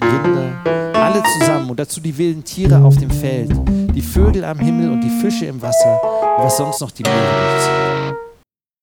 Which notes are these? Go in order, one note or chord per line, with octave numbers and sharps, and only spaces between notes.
A#2
F3
E3
A3
A#5
E4
C#3
D#3
D3
C2
G3
D#2
D1
A#3
E5
B4
A3
G#4
C5
A#5
C#3 F#3 E4 G4 A#4 E5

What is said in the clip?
Rinder, alle zusammen und dazu die wilden Tiere auf dem Feld, die Vögel am Himmel und die Fische im Wasser und was sonst noch die Meere durchzieht.